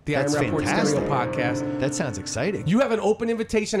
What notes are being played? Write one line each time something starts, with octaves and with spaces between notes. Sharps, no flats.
D3
C3 D#3
D3 F3
D#3 G3
G3 A#3
F3 G#3
C3 D#3
C3
D3
C3
D3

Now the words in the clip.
The That's I Am Rapaport Stereo podcast. that sounds exciting. You have an open invitation.